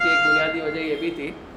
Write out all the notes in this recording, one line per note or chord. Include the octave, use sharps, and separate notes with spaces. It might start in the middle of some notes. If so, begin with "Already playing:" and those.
Already playing: F5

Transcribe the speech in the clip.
کی ایک بنیادی وجہ یہ بھی تھی